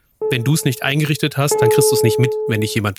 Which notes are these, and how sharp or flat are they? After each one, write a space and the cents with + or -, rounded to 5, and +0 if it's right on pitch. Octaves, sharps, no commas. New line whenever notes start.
A4 -30
A4 -40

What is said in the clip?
wenn du es nicht eingerichtet hast, dann kriegst du es nicht mit, wenn dich jemand